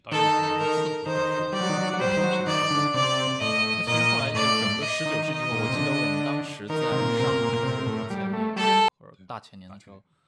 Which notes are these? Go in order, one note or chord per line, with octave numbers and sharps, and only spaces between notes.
D#3 A4
A#4
D#3 C5
G3 D5
F#3
D#3
F#3
F#3
G3 C5
D#3
F#3
D#3 D5
D3
C3 D5
A2 D#5
A#2 D#5
A2 D5
D#5
D#3
D#3 D#5
A#2
C3
D3
D#3 A#4
C3
A#2
C3
A#2
A#2
C3
A2
G3
A3
G3 A4